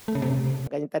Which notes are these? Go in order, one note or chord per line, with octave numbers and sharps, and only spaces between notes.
A3
C#3
C3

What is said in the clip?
Makanya